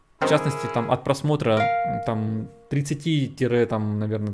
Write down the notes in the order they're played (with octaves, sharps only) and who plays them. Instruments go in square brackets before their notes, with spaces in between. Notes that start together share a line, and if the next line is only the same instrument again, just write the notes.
[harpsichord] F#2 C4 [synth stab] D#3 [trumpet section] C#4 E4 G#4 [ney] A#4
[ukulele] A#4 F5